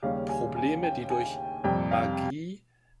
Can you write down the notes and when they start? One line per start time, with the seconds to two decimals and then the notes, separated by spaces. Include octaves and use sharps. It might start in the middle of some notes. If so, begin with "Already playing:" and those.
0.03 D#2 C#3 G3 C#4 F5
0.29 G#5
0.56 G#5
0.83 G5
1.10 G#5
1.64 F2 C3 G3 G5
1.91 F5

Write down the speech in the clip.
Probleme, die durch Magie